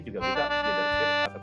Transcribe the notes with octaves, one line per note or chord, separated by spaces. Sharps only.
C4
D4
D4
D4